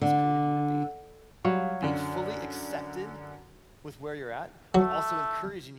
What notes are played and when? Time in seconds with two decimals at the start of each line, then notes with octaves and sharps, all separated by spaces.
0.01 D3
1.45 F#3 G3 C#5 F5
1.82 F#2 D3
4.75 F#3 A3